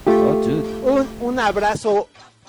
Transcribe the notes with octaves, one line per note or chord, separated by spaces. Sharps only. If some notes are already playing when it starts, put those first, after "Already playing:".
A3 F4 G4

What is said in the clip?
Oh, dude. un, un abrazo